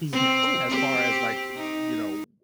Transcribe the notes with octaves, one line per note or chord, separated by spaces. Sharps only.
C4
C4 G4
D#4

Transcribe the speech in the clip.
He's next. Oh, as far as like you know,